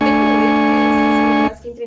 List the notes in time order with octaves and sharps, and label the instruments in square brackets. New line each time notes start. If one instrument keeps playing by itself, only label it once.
[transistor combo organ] A3 D4 G#5 C#6